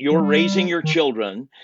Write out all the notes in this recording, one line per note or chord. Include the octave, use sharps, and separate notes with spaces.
F3
G3
D#3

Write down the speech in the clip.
you're raising your children